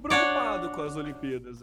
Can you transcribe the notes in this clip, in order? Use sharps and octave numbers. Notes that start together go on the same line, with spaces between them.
D4 F#4 C#5 D5